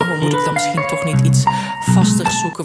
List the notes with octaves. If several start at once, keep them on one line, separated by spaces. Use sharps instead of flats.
A#4
D3
B4
F5
C#5
C2
A#5
B1
G#3
A5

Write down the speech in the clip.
oh, moet ik dan misschien toch niet iets vaster zoeken?